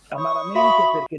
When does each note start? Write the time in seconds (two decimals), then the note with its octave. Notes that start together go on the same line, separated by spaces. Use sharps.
0.15 C#5 B5 C#6 D#6
0.55 F#4 E5 F5 B5